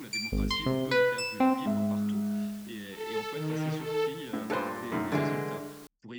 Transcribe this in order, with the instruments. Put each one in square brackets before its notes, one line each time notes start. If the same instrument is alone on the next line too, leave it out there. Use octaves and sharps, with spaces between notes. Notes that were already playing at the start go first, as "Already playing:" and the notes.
[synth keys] D7
G#1
C6
C3
B4
E7
C4
[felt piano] G#2 E5
[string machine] A4
D#3
A4
[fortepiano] A2
[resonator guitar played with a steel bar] G2 A#2 [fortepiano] A4 B4 C5
[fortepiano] F#2 D#3 A3
[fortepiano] G2 [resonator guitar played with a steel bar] D3 E3 G#3